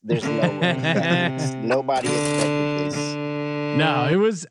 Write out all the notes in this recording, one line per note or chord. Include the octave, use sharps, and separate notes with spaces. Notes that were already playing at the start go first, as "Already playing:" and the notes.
D3
C3
D3
D3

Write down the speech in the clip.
There's no way that hits. Nobody expected this. No, it was.